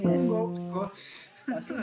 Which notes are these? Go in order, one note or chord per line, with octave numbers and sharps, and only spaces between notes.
F3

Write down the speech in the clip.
com é. um golpe só.